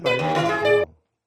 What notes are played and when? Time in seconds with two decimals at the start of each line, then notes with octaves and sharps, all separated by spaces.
0.06 B4
0.19 D#2
0.36 E4
0.49 G#4
0.65 D5